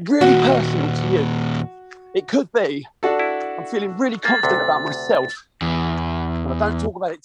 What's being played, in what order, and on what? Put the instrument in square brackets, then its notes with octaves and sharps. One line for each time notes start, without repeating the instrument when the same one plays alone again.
[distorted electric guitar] D#2 A#2 [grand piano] F#4
[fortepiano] D4 F#4 A4
[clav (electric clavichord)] E4
[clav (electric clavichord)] A#3 [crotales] A6
[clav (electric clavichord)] D2 C3
[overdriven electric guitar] E2